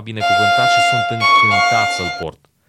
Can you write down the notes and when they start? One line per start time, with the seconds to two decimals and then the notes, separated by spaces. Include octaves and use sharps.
0.20 F5
1.20 C#6
1.51 F5